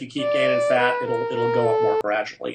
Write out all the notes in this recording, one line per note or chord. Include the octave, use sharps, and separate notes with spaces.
D5
B4
A#4
A#4
A4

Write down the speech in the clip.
you keep gaining fat, it'll it'll go up more gradually.